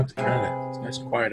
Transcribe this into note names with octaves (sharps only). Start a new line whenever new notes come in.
C3 G#4 B4